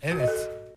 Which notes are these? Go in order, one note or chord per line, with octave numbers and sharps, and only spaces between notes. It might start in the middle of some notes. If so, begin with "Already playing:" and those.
F#4
D#5
A4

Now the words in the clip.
Evet.